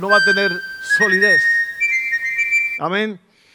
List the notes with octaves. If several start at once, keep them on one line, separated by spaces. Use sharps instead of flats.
G6
G#6
A#6
A#6
A#6
D7
C7
A#6
C7
D7
D7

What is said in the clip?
no va a tener solidez. Amén.